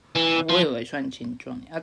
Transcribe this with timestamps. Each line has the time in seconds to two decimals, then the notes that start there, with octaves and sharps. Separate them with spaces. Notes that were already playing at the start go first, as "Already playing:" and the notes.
0.15 E3
0.49 F3